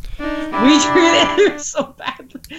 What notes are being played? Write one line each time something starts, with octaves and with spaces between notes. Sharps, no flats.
D4 D#4
D4 E4 G4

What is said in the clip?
we treated her so badly.